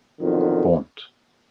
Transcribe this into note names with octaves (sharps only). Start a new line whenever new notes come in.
B1 F2 D3 D#3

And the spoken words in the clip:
Ponto.